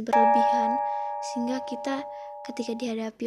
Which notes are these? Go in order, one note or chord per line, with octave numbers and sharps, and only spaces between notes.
D5 G#5 A#5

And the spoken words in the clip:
berlebihan sehingga kita ketika dihadapi